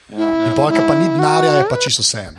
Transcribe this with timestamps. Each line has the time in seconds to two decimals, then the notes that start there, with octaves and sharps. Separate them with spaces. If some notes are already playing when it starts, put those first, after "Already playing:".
0.17 E4
0.68 E4
1.19 F#4
1.70 B4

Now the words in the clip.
Ja. In polka pa ni denarja, je pa čisto vse.